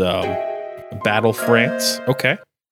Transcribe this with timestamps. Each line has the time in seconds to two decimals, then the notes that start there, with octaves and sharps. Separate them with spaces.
0.22 F#4 G#4 D#5 E5 G5
1.01 B2 C6
1.38 A#3 C5 D#5 E5 F6 G#6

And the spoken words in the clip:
um, Battle France. Okay.